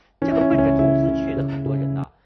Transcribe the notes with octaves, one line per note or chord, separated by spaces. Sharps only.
E3 C#4
E4
C#4
C#2 E4
C#4
E4
C#3 E4
C#3
C#3
C#3